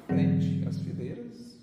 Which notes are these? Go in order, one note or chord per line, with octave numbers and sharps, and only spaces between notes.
G#2 D3 E3 F#3 C4